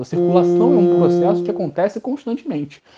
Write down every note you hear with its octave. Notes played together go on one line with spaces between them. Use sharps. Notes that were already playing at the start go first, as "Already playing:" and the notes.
F3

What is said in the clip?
A circulação é um processo que acontece constantemente.